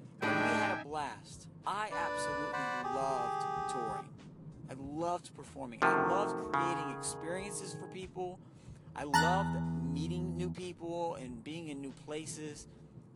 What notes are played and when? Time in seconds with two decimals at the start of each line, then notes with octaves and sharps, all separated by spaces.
0.22 A2 G3 G#3 D4 D#4 E5 G5 G#5
1.91 D4 B4 D5
2.53 C5 D5 F#5 B5
2.83 G4 G#4
5.82 C3 D#3 F3 F#3 A3
6.54 C#3 G#4
9.14 E2 A5 A#5 F#6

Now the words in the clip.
and we had a blast. I absolutely loved touring. I loved performing. I loved creating experiences for people. I loved meeting new people and being in new places